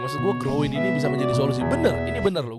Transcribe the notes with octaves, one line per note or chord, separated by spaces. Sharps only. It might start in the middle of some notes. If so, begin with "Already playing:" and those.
Already playing: F#4 C#5
B2
G#3
B3 E5
F#4
D5
B2
E2 E5
E2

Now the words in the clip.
Maksud gue growing ini bisa menjadi solusi. Bener, ini bener loh.